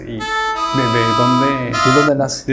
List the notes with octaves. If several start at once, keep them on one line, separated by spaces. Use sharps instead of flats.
A4
E4 D#6
F4 D#5 E5